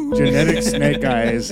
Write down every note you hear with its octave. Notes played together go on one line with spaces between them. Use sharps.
G1 A3 B4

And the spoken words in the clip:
genetic snake eyes.